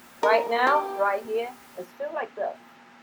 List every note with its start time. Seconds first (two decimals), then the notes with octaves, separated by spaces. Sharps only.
0.23 A#4
0.67 G4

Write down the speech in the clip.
right now, right here, is feel like this.